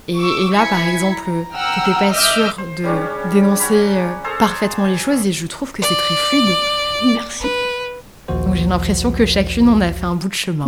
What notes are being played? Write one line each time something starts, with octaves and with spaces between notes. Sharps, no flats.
C#6 D6 E6
E4 G#5 G#6 B6 C#7
A#5
F#5 G5 A#5 E6 F6
D#5 E5 D6 E6 F6 G6
C5
C#3 G3 C#4 D4
F#4 G#5 A#5 B5
G#4 A4 C5 A#5
D5
B4
A#1 D#2 F3 F#4 C5